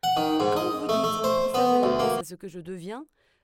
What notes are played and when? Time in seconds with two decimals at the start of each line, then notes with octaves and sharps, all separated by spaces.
0.03 F#5
0.17 D#3
0.40 G#2
0.57 D#5
0.89 A3
1.04 A3
1.24 C5
1.54 B3
1.83 D2
1.99 A#3